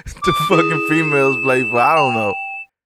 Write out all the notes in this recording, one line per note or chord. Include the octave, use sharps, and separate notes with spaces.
D6
E4 G#4 D#6 E7
G5 F7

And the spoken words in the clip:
the fucking females play for i don't know